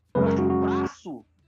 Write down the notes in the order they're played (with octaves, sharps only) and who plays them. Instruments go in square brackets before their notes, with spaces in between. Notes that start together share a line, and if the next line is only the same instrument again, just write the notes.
[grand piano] F#2 C#3 G#3 [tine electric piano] B4
[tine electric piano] A#4
F#4
F#4